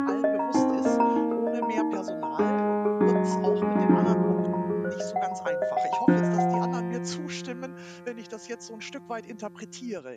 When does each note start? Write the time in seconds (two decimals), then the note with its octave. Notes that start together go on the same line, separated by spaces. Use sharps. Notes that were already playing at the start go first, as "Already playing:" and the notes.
Already playing: C#4
0.09 A#4
0.24 D#5
0.39 A#5
0.54 C4 D#4
0.70 A#4
0.85 A#3 D#5
1.00 A#5
1.16 D#4
1.31 A#4
1.47 D#5
1.62 A#5
1.78 D#4
1.93 A#4
2.08 D#5
2.23 A#5
2.39 G#3 G#4
2.54 D#5
2.69 A#5
2.85 G#4
3.01 F#3 G#4
3.15 D#5
3.31 A#5
3.47 G#4
3.62 G#3 G#4
3.75 F#3 D#5
3.89 F3 A#5
4.02 F#3
4.08 G#4
4.23 G#4
4.39 D#5
4.53 A#5
4.70 G#4
4.85 C5
5.00 D#5
5.16 F#5
5.32 A#5
5.46 C5
5.62 D#5
5.77 F#5
5.93 A#5
6.08 F3 C5
6.23 D#5
6.38 F#5
6.54 A#5